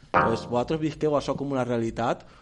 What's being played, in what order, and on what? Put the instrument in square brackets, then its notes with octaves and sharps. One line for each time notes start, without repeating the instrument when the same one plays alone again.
[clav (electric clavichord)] F2 D3 D#3 F#3 G3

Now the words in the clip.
Entonces, vosaltres visqueu això com una realitat